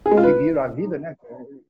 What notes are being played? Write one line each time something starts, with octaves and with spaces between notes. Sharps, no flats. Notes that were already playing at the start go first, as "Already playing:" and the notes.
G#4
G#3
F4
B4